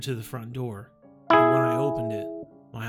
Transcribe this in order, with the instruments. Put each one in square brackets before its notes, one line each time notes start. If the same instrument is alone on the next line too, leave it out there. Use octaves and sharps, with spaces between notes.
[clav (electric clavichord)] E4 G#4